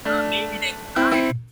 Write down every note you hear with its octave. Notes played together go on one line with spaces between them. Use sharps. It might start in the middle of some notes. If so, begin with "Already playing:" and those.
A3 D4
C4 E4
C4 E4